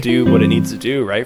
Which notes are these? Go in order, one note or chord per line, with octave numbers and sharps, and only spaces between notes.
E4
G2 E3 G3 C4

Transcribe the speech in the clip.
do what it needs to do, right?